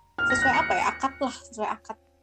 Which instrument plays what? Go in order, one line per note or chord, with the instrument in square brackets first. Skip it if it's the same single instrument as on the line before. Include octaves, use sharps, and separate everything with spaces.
[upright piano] F6
A#6
F#6
C#7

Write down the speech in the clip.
sesuai apa ya? Akad lah sesuai akad